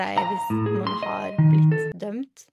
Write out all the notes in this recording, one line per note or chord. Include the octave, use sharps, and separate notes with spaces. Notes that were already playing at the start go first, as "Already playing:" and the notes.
A#5
A2
G#4
C6
D#5
D#3
A4